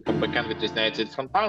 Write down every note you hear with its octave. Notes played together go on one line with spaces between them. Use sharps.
F2 D3 D#3 F3 A3 F4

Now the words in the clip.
там бекенд відрізняється від фронта.